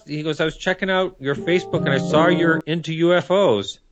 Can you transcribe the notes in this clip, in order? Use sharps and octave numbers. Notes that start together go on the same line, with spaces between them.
A3 G4
D3 F3 G4 D#5
A3 C4 D#4 A#4 C#5